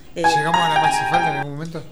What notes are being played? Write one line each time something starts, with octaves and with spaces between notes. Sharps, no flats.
G#5
A#5
G5
G#5
G5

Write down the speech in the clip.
Eh, ¿Llegamos a la maxifalda en algún momento?